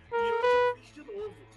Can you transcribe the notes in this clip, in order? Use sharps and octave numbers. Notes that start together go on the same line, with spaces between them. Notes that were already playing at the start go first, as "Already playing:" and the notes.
A#4
B4